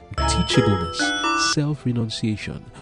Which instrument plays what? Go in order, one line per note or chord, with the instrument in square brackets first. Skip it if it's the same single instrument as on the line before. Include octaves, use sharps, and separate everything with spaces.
[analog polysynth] C#2 A2 G#5 [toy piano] D#5 E5 A#5 [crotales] E6
[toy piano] F4 B4 [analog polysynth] G#4 A#5 G#6
[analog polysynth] D4 [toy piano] D#4 F5 G5 [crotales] F#6
[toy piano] E4 B5 [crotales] D6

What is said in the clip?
teachableness, self renunciation,